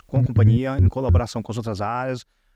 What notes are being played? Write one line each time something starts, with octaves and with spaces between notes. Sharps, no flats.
B2
G#2
A#2
F#2
F2